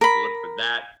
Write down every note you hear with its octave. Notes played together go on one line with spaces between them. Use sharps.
A#4 B5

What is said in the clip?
So look for that.